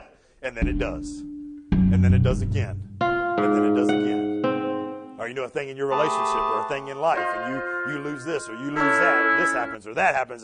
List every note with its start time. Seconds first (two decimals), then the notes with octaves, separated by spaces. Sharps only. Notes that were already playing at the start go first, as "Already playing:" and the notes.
0.62 D4
1.72 F#2
2.10 B1
2.30 G2
3.01 F4
3.38 G#2
3.89 F#5
4.44 C4
5.91 A3 G4 G#4 B4 A5
7.14 F4 C5 D#5
8.76 C#4 E4 A4